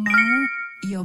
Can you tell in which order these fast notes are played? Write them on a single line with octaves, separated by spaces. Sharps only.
A#6 D7 F6 C#7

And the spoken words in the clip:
mau iya